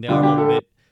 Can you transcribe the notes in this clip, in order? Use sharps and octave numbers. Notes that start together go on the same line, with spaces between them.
D3 G3 D4 F4
G4
A4